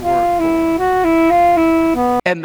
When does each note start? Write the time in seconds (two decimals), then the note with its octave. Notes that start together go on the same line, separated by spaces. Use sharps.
0.01 F4
0.39 E4
0.79 F#4
1.04 E4
1.30 F4
1.57 E4
1.95 B3